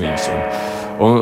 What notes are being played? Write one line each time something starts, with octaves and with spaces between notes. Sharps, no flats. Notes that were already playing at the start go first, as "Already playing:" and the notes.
G#2 A4 C#5 D#5 F#5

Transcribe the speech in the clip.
viņus. Un, un,